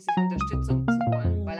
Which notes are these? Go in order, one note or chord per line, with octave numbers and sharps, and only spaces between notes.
G#5
F#3 A#5
C#2 D#6
C2
C3
A#3 F5
F5
A#2
D#5
F2